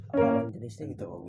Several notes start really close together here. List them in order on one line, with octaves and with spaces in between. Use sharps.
C#4 A#4 A#3